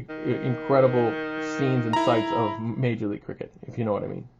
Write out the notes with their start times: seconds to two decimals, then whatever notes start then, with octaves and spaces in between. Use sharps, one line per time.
0.09 D#3
1.93 E4 A#5